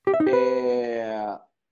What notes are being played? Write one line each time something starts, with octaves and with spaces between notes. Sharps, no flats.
G4
E5
D#4
G4
B4